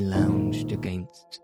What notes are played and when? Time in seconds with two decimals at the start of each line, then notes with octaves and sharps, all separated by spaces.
0.15 A#1 G#2 D#3